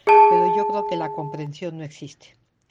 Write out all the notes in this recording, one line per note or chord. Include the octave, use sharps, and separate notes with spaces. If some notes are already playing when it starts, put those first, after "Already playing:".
G#4 A5